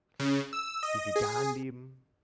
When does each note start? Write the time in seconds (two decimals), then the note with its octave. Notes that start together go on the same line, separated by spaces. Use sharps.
0.20 C#3
0.53 E6
0.83 D#5
1.16 G#4